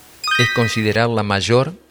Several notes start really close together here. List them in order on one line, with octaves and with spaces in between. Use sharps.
D#7 D#6 G6 A#6 B6